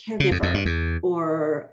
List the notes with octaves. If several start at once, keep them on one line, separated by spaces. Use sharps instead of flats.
C#3
F2
F2
G2
E2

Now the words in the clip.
caregiver or